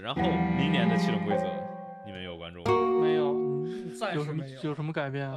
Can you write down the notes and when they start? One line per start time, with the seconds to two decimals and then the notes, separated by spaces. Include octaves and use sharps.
0.16 E2 F3 G3 F#5
0.84 G#3
1.31 C5 C#5 G5
2.66 A#3 F#4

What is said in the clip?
然后明年的气动规则，你们有关注吗？没有，你嗯暂有什么时没有有什么改变啊？